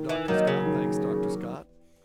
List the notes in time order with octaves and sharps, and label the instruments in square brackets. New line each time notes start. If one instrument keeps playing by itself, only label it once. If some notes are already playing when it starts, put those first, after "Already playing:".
Already playing: [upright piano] D#3
[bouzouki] E3
[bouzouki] D#3 [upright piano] F#3 A#3
[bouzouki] C#3
[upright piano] D#3